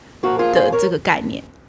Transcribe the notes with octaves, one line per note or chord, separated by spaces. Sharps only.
A#2 F3 A#3 F#4 A#4
F4 G#4
G#4 C5
A#4 C#5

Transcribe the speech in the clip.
的这个概念，